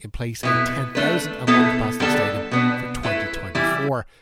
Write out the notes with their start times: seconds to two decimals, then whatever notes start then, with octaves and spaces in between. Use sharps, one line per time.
0.43 B2 B3 E4 B4
0.95 A3 D4 B4
1.47 B2 B3 E4 A4
2.00 D3 G3 B3 D4 A4
2.51 B2 B3 D4
3.03 A3 E4 B4
3.55 E3 G3 E4